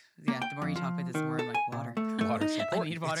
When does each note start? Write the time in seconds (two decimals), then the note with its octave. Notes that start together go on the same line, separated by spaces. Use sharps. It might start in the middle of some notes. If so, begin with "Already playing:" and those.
0.28 A#3
0.42 G5
0.62 F2
0.76 F3
1.15 D#3
1.39 A4
1.55 G#5
1.72 A#2
1.97 A3
2.21 A3
2.41 D#4
2.60 E5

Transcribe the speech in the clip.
Yeah, the more you talk about this, the more I'm like, water. Water is so important. need water.